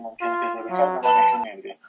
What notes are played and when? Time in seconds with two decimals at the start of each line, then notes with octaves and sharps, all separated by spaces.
0.21 F4
0.70 F#3
1.03 B4 A5